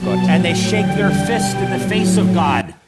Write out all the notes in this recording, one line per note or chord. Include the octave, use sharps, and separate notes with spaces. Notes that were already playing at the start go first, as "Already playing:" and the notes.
Already playing: B2 F#3 A5
A2 F#3 G5
E2 D3 G3
B2 G3
A2 F#3
G2 F#3 G5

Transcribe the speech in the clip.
Gott. And they shake their fist in the face of God.